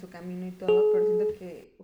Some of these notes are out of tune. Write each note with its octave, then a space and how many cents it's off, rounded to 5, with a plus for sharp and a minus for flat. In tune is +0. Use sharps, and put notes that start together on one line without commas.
G#4 +40